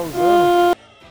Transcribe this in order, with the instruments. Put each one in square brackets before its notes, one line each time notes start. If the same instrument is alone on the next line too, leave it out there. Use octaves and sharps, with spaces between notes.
[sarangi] F4